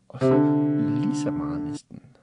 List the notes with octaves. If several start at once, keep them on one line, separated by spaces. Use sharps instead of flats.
C3
D3